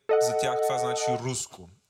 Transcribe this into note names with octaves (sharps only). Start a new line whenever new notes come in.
A4 D#5 F#5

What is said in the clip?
за тях това значи руско.